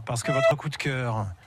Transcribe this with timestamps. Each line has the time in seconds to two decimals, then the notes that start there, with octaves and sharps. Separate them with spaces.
0.23 E5